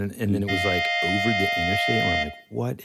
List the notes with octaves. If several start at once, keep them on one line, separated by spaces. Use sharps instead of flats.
D#5 F5